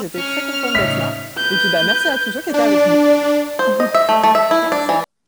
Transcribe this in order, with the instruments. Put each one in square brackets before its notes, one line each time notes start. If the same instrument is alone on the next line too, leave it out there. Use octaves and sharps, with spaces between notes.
[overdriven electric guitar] C#4 [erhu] F6
[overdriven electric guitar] A2 C#3 [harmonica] D#4 C#5 E5 [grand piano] B6
[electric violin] B4 G6
[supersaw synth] D4 [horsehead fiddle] D5
[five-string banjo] C5
D#5
E5
A3
A3
E5
E4
D4
E3